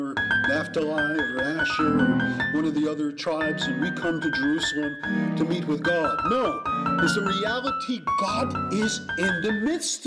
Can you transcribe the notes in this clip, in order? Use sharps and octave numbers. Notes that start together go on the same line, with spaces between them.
G#2 F3 G#3 B3 G#6
G6
G#6
G6
G#6
G#6
F#6
D#6
E2 B2 G#3 C4 E6
F#6
G6
A6
D#3 F#3 B3 D#4 A6
G#6
G6
F#6
G6
G6
G#6
G#6
A6
G#6
E3 G3 A#3 D#4 G#6
G6
E6
E6
D#6
D6
D3 F3 A#3 C#4 D#6
E6
F#6
F6
E6
F#6
E6
C#6
F#2 D3 F#3 B3 D#6
E6
F#6
G6
G6
G#6
A6